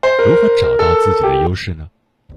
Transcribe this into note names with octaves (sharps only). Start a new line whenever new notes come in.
C5
A#4
A#4
A4
G4